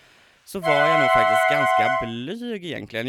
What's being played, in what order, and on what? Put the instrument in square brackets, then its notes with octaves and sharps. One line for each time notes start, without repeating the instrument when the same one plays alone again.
[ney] E5 [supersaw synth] F#5 C6